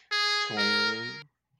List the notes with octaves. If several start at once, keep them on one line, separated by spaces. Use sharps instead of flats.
G#4
A#4